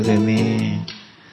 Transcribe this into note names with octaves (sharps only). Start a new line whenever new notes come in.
E4 F#4 A4 A#4 F5
E4 A4
C#3 A#3 F#4 G#4 A#4
E2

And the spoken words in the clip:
de mí.